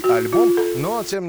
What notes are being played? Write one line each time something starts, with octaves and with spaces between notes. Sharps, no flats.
F#4
F4
A4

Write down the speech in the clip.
альбом, но, тем